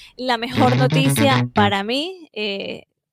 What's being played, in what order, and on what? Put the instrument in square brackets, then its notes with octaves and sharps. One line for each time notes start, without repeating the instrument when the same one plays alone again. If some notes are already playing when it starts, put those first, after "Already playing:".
[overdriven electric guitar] A2
B2
C#3
D#3
C#3
A2
B2
G#2